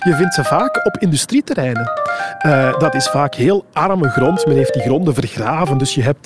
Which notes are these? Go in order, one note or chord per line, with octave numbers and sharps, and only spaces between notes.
G5 G6
F5 F6
G5 G6
G5 G6
D#5 D#6
D#5 D#6
F5 F6
F5 F6
D#5 D#6
D5 D6
F5 F6
G5 G6
G5 G6
F5 F6
D5 D6
C5 C6
G5 G6
G5 G6
D#5 D#6
F5 F6
F5 F6
G#4 G#5
A#4
A#4
C5
D5
F5
G4 G5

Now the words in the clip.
Je vindt ze vaak op industrieterreinen. Uh, dat is vaak heel arme grond. Men heeft die gronden vergraven. Dus je hebt,